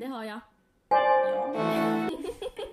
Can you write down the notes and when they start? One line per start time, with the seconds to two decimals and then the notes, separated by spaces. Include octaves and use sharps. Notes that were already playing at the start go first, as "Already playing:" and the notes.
0.91 C5 D5 G#5
1.55 E3 A3 F#4 A4